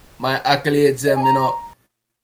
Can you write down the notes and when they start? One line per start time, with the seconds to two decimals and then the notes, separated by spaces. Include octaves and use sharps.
1.07 D#5
1.15 G#5
1.23 A#5